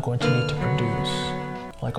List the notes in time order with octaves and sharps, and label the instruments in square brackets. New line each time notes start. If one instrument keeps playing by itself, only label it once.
[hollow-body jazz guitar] D3 A#3 B4 [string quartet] F6
[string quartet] F#3 B3